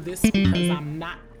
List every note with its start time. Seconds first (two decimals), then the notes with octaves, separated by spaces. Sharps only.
0.24 A3
0.34 G3
0.44 F#2
0.55 F3